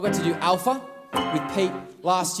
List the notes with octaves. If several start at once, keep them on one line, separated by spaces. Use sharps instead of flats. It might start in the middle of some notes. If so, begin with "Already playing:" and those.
G2 D#3 G3 C4
C#5
B1 C#3 C4 A4 C6 F#7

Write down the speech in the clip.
got to do Alpha with Pete last